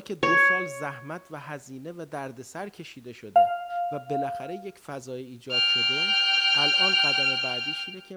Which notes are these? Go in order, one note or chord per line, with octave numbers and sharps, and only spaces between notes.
C#5
F5
G5 F6